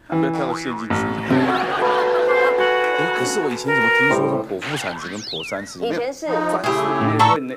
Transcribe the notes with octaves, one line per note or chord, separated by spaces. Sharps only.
E3
A1
C3
F#4
F#4 A4 B4
C5
F#4 G#5
A#4
A2 G3 C5
F3 D#4
C#3 A3 E4 G4 G#4
A2
D3 A4 A#5 C#6 E6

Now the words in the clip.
不要跳到陷进去。哎，可是我以前怎么听说说剖腹产只能剖三次？以前是三次以内会